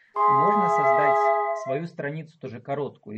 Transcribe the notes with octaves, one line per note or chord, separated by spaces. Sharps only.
G#4 E5 C6